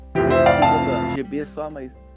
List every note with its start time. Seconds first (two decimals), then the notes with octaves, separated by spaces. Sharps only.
0.15 F1 F2 E3 G4
0.30 C5 E5
0.46 D5 F5
0.62 F5 A5